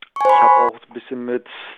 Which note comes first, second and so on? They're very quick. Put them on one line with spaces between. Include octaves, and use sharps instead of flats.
C#6 G#5 C5 B5